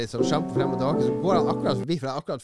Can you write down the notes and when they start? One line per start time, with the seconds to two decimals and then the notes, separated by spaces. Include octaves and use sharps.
0.18 C3 F#3 C4 F#4
0.55 C3 F#3 C4 F#4
0.92 B2 A3 D4 A4
1.30 B2 A3 D4 A4
1.67 B2 G3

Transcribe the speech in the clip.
litt sånn sjampo frem og tilbake, så går han akkurat forbi, for han er akkurat